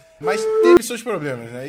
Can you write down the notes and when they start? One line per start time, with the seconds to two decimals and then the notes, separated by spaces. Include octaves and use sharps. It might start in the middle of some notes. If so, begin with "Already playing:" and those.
0.23 A4
0.61 F4